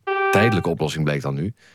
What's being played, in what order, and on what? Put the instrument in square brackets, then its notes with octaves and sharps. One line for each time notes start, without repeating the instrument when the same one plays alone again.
[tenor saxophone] G4